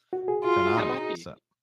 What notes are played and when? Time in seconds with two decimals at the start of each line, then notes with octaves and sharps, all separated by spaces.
0.13 F#4
0.28 G#4
0.44 F4
0.77 D#4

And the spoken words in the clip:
Konami. That might be. So-